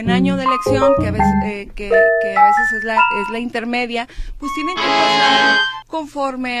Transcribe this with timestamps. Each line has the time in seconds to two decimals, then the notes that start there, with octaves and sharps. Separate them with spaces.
0.05 B1 A#2 F#3
0.46 C6 D#6
0.66 G#1 F2 A2 G4 G#4 C5
0.82 C#5 A#5 D#6
0.97 B1 F#2 D#4
1.18 D2 G3 G#3 G5 A5 C7
1.91 A#4 E5 A6
2.36 G#5 E6 B6
2.57 A6
2.96 A#5 B5 F6 E7 F7
4.44 C#6
4.77 A3 C#4 E4 G#4 A5 C6
5.19 G6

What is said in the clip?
en año de elección, que a veces, eh, que, que, a veces es la, es la intermedia, pues tienen que pasar conforme